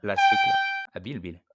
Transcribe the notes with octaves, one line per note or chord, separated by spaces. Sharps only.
G5